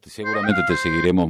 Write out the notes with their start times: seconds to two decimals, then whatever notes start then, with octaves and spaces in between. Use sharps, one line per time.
0.24 C5
0.34 D#5
0.44 G5
0.52 F5
0.70 C5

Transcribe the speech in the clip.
Seguramente te seguiremos